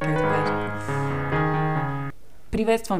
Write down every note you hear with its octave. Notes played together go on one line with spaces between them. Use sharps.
D#3 C#5
B4
G#2
G#4
G#2
G#2
C#3
E2
D#3 G#4
D#3
C#3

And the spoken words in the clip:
как да кажа, Приветствам